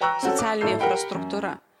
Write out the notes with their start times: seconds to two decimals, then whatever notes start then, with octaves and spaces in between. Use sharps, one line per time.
0.01 B4 G5 A#5 C#6 E6 F#6
0.23 C4 C#4 F#4 A4
0.39 D6
0.61 G#1 A2 A4 G6 C7
0.80 G4 A#4 F#5 G5 B5
1.14 F#2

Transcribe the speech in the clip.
socialinė infrastruktūra.